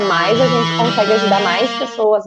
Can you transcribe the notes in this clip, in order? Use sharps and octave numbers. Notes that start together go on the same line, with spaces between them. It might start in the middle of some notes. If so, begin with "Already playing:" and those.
Already playing: E3
E3
G3
A#3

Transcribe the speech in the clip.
mais a gente consegue ajudar mais pessoas,